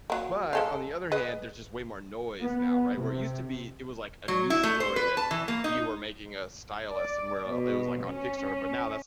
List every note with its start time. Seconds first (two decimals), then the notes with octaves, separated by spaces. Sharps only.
0.10 F#3 A#3
0.53 G#3 A4 F5
1.12 G#4 B4 D#5
2.41 B3
2.97 C3
4.28 F#3
4.50 E4
4.63 A3
4.80 C5
4.96 B4
5.17 A5
5.31 E3
5.48 A#3
5.64 D#4
6.91 D5
7.49 B2
8.04 C#4